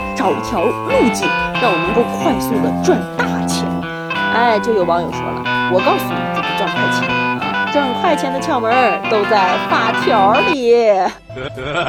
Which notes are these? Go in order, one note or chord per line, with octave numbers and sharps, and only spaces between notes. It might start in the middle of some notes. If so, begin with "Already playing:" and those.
Already playing: G2 C5
A2
A2
G2 A4
F3 B4
E3 C5
G2
C3
F2
E3
F2
E3
E3
C5
G2 B4
G2
E2
B2
B2 B4
G3 C5
F3
G4
F3 A4
C5
B2 B4
C5
B2 B4
G2 A4
B4
A4
G2
F3
A2
G3 G4
B2 F4
E4
F4
G3 F4
D4
E4
B2 D4
F4
B4
E2 C5
G3 B4